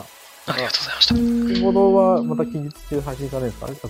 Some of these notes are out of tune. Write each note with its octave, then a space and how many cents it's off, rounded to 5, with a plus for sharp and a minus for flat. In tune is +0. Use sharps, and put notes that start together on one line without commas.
A#3 +20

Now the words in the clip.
ありがとうございました。キンボドはまた近日中配信されるんですか？